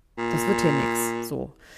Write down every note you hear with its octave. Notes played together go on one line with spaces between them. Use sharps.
A#2